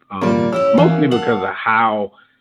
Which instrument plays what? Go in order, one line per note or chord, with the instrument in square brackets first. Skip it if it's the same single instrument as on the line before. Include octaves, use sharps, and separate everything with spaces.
[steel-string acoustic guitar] D2 D5 [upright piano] A#2 G3 A#3
[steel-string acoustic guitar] C#4 E4 G4 [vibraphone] C#5 [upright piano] E6
[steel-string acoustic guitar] E3 B3 C#4 [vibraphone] A#4 [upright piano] F5 G#5
[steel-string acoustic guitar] F5 F#5 A5 [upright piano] F#7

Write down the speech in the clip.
Um, mostly because of how